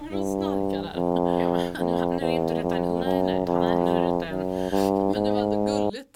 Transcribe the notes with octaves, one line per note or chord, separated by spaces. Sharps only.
G2
F2
F2
E2
F2
F#2
F2
F#2
G2
G#2